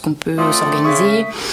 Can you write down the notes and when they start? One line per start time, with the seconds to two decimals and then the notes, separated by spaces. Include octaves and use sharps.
0.38 A3 C4 F4 D5 D#6
0.85 C#3 E5 C#6 D#6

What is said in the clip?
qu'on peut s'organiser.